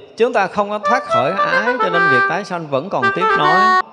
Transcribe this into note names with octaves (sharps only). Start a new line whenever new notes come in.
D5
E5
D5
C5
B4
A4
G4
G4
A4
G4
F#4